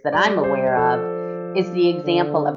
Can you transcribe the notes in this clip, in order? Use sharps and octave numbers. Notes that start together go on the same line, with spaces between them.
G3 D5
C5
C5
F3 A4
D3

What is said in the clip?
that I'm aware of is the example of